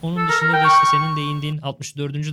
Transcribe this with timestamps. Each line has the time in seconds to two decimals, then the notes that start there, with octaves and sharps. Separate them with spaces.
0.17 A4
0.29 A#4
0.41 A#4
0.53 G5
0.65 C#6